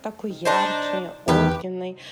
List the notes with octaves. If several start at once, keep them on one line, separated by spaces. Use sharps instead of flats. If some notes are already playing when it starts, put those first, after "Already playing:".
D4 D#4 C5
E2 D#3 G4 B4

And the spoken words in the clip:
такой яркий, огненный,